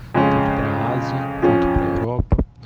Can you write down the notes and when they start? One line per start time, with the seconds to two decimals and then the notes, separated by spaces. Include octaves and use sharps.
0.15 F2 C#3 G#3 C#4
1.42 F2 F3 C#4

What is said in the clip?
tanto para a Ásia quanto para a Europa